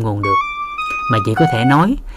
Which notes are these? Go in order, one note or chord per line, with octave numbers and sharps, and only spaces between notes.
C#6
D6
D#6
F#5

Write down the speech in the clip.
nguồn được. Mà chỉ có thể nói